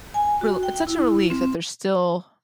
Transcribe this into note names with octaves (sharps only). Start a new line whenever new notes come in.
G#5
F#4
G5
E4
C4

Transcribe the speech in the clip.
it's such a relief that there's still